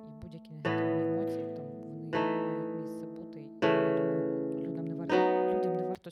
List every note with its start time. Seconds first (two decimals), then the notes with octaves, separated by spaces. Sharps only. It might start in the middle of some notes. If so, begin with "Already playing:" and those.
Already playing: A3
0.65 A2 E3 B3
2.13 E3 A3 D#4
3.62 C#3 E3 A3
5.09 F#3 B3 D#4